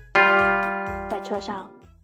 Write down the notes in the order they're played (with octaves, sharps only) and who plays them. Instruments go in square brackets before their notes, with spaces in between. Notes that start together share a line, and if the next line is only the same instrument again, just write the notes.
[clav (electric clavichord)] G3 F4